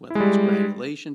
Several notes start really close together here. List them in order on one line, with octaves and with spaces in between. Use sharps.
E4 G#3 G3